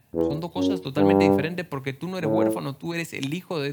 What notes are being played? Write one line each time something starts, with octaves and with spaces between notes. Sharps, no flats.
E2
F#2
G2
A2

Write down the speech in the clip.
son dos cosas totalmente diferentes porque tú no eres huérfano, tú eres el hijo de